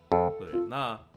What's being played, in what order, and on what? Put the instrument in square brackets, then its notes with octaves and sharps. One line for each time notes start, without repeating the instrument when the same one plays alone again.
[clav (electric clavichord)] F2 [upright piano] A4
[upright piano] F4